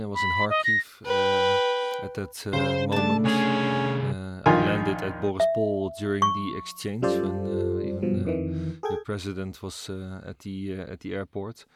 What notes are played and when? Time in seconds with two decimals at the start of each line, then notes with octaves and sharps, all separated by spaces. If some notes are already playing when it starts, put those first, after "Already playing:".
0.15 B5
0.50 D#5
0.64 A#6
1.06 B4 G5
2.53 C#3 C5
2.92 A3 D4 A5
3.25 C2 C#4 G#4
4.46 A#1 D#3 F4 G#5
5.40 E5
6.22 C#6
7.02 F#2 G3 F4 A4 C5 D5
8.03 G2 B2 F3
8.25 F2 D#3 E3
8.83 G#4 A4 G5 G#6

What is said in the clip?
I was in Kharkiv at that moment. I landed at Borispol during the exchange when even your president was uh, at the uh, at the airport.